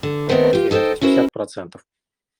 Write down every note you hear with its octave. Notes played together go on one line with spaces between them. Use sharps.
D3
D#3 G3 A3 B3 C4 A#4
F4 G4
D#4 A4 B4 C5 G5
C#4 E4 F#4 A#4 C5